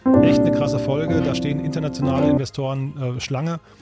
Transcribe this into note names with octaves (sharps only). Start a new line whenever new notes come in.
C4
C2 A#2 G3 D4
C2 C3 F3
F2 F3 C4
D4